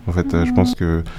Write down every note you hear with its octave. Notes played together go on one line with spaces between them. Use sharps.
C#4
B3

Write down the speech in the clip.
En fait, euh, je pense que